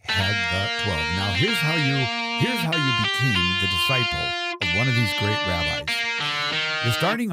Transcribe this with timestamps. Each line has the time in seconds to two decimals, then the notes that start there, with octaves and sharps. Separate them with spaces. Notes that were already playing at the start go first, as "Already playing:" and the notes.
0.10 A3
0.21 A#3
1.35 C4
1.47 A#3
2.73 F4
3.05 G4
3.36 F4
4.63 D4
5.88 A#3
6.20 D3
6.52 D#3